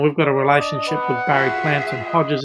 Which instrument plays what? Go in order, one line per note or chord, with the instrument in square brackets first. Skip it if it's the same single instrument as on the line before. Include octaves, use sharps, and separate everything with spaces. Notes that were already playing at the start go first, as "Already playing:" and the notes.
[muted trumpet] D5
[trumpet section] D4 D#5
[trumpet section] B4 [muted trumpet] F#5
[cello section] F4 G#4 E5 [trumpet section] F#4
[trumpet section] D#5